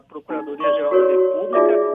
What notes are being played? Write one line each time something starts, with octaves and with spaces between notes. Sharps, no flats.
D#4
D5 C#6
E4 F#4 G4 A#4 C#5
D#4 F4 G#4 D5 E5 D6